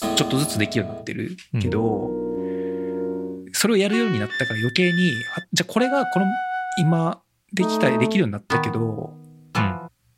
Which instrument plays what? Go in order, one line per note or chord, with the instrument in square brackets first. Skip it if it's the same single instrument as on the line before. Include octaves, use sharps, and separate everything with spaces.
[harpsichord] E2 A2 G#3
[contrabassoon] B1 [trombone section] D4 F4 A#4
[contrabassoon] F#2
[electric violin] F#4
A6
A6
[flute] F#5
[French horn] A3 [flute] D#4
[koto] D#3 B3
E3 F3 F4 F#4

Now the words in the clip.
ちょっとずつできるようになってるけど、それをやるようになったから余計にはじゃあこれがこの今できたできるようになったけどうん。